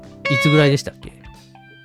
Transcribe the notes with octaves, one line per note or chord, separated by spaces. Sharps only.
C#5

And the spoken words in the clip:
いつぐらいでしたっけ？